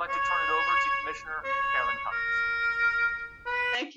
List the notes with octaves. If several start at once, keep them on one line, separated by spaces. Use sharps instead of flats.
C#5
C#5
A#4
B4